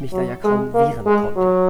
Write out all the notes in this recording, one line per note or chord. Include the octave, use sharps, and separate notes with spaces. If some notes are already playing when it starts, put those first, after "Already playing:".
F#3
G#3
A#3
G#3
F#3